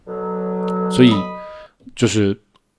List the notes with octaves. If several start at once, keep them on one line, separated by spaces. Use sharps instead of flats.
B2 D3 F#3
D#5 B5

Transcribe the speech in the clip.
所以，就是